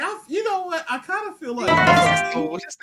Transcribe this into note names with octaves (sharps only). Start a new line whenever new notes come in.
E4
F#4
F4
F5
G4